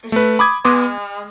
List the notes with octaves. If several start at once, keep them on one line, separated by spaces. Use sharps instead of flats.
A3 B4
B5 D6 D#6 G#6
B3 C6 D6 D#6